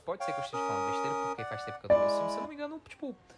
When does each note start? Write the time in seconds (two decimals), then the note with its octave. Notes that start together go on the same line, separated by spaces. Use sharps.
0.20 C#5 F5 G5
0.53 C#4 A#4 D#6
1.38 D5 F#5
1.90 G#3 E4 D5